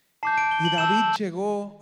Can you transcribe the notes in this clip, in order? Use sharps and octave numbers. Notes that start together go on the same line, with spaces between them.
A5 D6 G6 C7
D7
G7
F#7
A5 E6 G6 E7
F#7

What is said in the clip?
Y David llegó